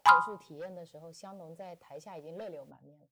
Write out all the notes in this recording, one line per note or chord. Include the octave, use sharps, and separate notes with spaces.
G#5 B5 C6 D#6 F6